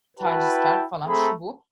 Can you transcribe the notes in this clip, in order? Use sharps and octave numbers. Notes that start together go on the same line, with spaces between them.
E4 F#4 B4 G5 A5
A3 C4 G#4 A4 A#5 B5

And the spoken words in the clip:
Tacizkar falan şu bu.